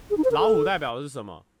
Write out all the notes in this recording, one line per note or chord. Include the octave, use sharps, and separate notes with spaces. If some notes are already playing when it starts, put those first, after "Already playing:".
G#4
D#4
C5
A#4
A4